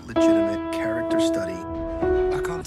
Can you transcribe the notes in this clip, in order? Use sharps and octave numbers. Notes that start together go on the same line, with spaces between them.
E4
E4
F#4